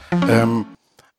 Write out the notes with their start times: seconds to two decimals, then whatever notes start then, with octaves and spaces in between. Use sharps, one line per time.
0.12 F3
0.22 C#4
0.32 A3